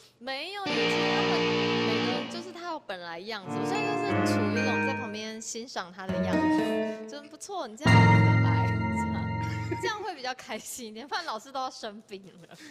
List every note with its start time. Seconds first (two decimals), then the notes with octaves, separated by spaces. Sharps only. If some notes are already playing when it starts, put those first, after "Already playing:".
0.66 A#3 D4
3.44 A#2 D3 D#3
3.75 F4 E7
4.08 G#2 G#3 D4 C#5
4.56 D#3 A#4 G6 D7 D#7
6.09 F#2
6.33 D#4
6.58 A3
7.85 F2 A2 D#3 A#5 F6 C7